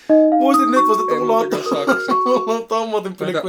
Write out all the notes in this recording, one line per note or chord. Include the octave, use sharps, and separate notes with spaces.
D#4 D#5
D#4 F5
D#4 D#6
F#4 C#6
F#4
F#4
F#4
A#4 D#6
F#4 F6
F#4 C#6
F#4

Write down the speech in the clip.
Muistin nyt vasta, että mulla on, mulla on tommotin pilikko.